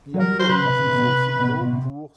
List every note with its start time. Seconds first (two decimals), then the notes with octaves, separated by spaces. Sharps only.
0.14 F#3
0.19 G3 A#4
0.34 F#3
0.40 C5
0.49 C#3 B4
0.64 C3
0.79 C#3
0.87 C3
0.94 B2
1.03 C3
1.39 B2
1.50 C3
1.61 B2
1.73 C3